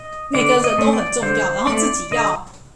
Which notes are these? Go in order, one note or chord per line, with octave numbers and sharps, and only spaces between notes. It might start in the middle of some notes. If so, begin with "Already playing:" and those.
Already playing: D#5
D3 D5
D#5
A3 C4
D5
D3 C5
A3 C4 D5
D3 D#5